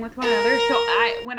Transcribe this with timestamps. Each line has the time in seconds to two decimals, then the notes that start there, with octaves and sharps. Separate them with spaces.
0.21 A#4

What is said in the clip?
with one another. So I when